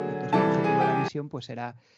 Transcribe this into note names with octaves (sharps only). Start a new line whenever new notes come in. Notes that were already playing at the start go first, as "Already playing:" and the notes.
Already playing: D3 F#3 A#3 G#4
C3 E3 G3 A4 A5
G#4 G#5
G4 G5